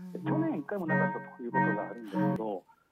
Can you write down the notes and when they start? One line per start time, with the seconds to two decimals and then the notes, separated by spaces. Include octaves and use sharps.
0.20 C#3 F#3 A#3 D#4
0.84 C#3 F#3 A#3 D#4
1.49 C#3 F#3 A#3 D#4
2.13 C#3 F#3 A#3 D#4